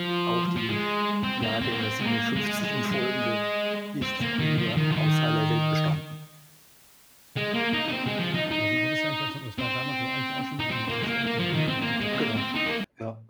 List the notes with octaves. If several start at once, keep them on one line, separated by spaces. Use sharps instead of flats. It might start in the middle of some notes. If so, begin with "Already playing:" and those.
Already playing: F3
F3
G#3
C4
A#3
C4
A#3
C4
G#3
A#3
G#3
G#3
G#3
C4
A#3
D#3
F3
D#3
F3
D#3
G#3
A#3
D#4
D#4
C4
G#3
F3
D#4
D#4
C4
D#4
C4
A#3
G#3
A#3
A#3
F3
D#3
C4
A#3
G#3
C4
A#3
C4
D#4
A#3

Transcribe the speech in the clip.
auch die Jahrgänge 57 und folgende nicht nur aus heiler Welt bestanden. Aber so ein Auto ist ja eigentlich auch so, das war ja damals aber eigentlich auch schon so ein, so ein Statement, ne? Also einfach. Genau. Ja.